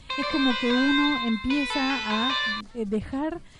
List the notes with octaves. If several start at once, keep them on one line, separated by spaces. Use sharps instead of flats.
C5
D5
C5
B4
C5
B4
A4
B4
C5
D5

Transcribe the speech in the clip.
Es como que uno empieza a eh, dejar